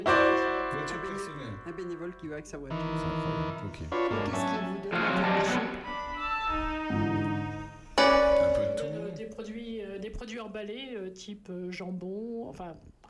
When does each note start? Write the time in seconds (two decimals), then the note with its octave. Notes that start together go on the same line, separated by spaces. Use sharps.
0.06 E4 F#4 C5 D5
2.70 D#3 E3
3.92 D4 F4 F#4 B4 C#5
4.11 G#2 A#3 D4
4.33 F#3 C#4 E5 G#5 A5
4.93 A2 F3 F#4 G#4 F5
5.08 F#3 C4
5.24 G4 D5 D#5 A5
5.48 F#3 B3 B4
5.85 D4 B5
6.17 A5 E6
6.50 D#4
6.90 G#2 D3 E3
7.98 C#4 B4 D5